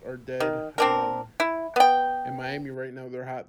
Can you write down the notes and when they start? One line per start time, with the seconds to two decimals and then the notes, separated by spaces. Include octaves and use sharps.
0.40 D#3
0.78 C4 D4 A#4
1.40 E4
1.76 B3 G5